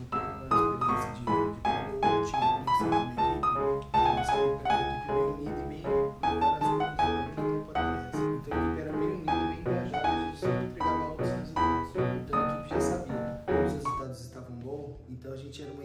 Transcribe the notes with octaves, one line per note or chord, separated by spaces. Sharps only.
G#1 E6
G#2 E3 G#3 D#6
D#6
G#1 C#6
G#2 E3 G#3 B5
G#1 G#5
G#2 E3 G#3 G#5
G#5
G#1 A5
B5
G#2 E3 G#3
G#5
C#2 A5
D#6
C#3 G#3
C#2 A5
G#5
F#5
C#3 G#3 G#5
F#5
C#2 G#5
C#3 G#3
C#2
C#3 G#3
E2 G#5
A5
D#3 G#3 A5
F#5
E2 G#5
D#3 G#3
E2 F#5
D#3 G#3
E2
D#3 G#3
E2 G#5
B2 F#3
F#5
E2 G#5
B2 F#3
E2 B5
B2 F#3
E2 B5
B2 F#3
F#1 D#6
E2 C#3 F#3
F#1
E2 C#3 F#3
C#6